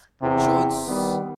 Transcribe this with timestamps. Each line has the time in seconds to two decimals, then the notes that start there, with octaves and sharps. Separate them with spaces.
0.22 E2 C3
0.87 D#3 G3 B3